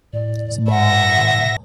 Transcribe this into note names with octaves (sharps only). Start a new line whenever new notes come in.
A2 D5
E5 F#5 A#6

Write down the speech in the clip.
تسمى